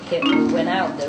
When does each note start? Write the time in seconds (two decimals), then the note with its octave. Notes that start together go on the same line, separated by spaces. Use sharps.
0.22 C#4
0.26 D#4
0.29 F4
0.32 A#3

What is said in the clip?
came, went out of the